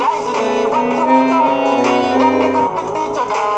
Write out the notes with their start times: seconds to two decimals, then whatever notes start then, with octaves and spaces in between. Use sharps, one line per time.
0.25 D3
0.35 C#3 A3
0.70 B3
1.06 C3 C4
1.41 C#4
1.76 B2
2.00 F#2
2.12 G2 C4